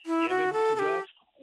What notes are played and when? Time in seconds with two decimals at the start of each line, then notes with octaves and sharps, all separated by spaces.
0.06 E4
0.29 F#4
0.53 A4
0.76 A4
0.79 G4